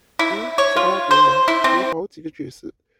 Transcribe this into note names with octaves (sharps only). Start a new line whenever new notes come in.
E4
C#5
F4
C5
E4
C4